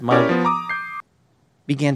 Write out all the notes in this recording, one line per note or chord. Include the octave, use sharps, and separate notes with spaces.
C#4 E4 G4 A#4 C#5 D5
F3 B3
A#5 D6 D#6
G6 C7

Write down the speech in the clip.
Mugg began